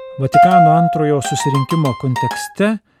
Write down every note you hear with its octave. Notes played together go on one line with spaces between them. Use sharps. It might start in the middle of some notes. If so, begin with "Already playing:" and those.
Already playing: C5
F5
G5
F5
G5
A#5
C6
C6
C6
A#5
G#5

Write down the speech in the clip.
Vatikano antrojo susirinkimo kontekste